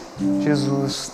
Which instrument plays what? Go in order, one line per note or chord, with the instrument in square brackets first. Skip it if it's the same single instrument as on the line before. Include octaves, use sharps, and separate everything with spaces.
[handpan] C3 G3 D4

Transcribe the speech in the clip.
Jesus.